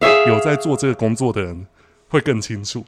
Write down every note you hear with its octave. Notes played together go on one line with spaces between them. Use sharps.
G#4 C#5 E5 F5